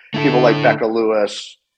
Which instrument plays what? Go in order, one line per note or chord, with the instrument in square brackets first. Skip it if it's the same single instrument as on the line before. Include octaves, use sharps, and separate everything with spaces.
[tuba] D3 [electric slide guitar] A3 E4 A4